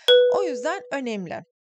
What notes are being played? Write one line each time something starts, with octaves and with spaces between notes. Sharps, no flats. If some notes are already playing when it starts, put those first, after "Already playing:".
B4